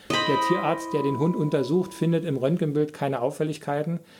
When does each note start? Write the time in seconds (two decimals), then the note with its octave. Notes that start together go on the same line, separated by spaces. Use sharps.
0.10 E4 C5 D#5 B5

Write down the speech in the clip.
Der Tierarzt, der den Hund untersucht, findet im Röntgenbild keine Auffälligkeiten,